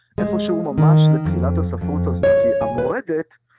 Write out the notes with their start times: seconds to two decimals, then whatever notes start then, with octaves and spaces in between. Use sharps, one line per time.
0.18 G#3
0.78 D#3
1.25 F2
1.81 F2
2.23 C#5
2.61 G#5
2.78 B4